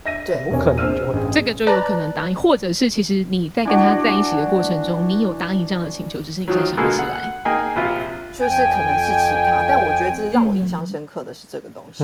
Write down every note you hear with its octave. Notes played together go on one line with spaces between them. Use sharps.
E5 A#6 D#7
E1 C3 A#4 C#5 G#5
A#1 C5 E6 F6 D#7
A1 G#4
B4 D5 A5 A#5 F#6
E3 D4 F#4
D#3 F3 F#3
B2 D3 G#3 A#3 A4
F#5
A#3 D#4 G#4 G5 G#5
A#1 C3 F4 E5
F2 G5 G#5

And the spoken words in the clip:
对有可能你就会答应。这个就有可能答应，或者是其实你在跟他在一起的过程中，你有答应这样的请求，只是你现在想不起来。就是可能是其他，但我觉得这是让我印象深刻的是这个东西。